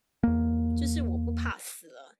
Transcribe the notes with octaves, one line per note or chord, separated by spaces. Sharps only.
E2 A#3